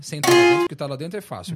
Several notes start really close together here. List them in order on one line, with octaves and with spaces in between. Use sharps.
F#4 F4 G#4